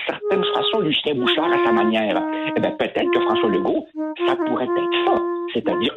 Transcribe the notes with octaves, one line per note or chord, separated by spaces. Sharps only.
G#4
F#4
F4
D#4
F4
D#4
F4
D#4
F4
F4
D#4
F4
D#4
F4